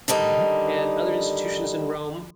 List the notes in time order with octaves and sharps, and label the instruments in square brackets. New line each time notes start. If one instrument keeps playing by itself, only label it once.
[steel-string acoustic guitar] D3 D#3 G3 D#4